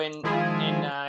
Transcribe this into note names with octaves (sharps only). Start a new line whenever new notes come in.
D#3 F3 G#3 E4 F4 G#4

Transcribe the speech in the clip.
en, en, uh,